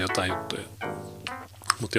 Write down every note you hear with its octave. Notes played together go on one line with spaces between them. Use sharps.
E4 F#4 A4 E5
C#3 E3 A3
G#1 G2 A#3 F#5 G5
B3 C4